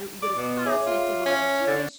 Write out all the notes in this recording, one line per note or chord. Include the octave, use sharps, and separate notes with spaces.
D5
B2
G#4 C#5 E5 D6
F4
C#4
D3 A6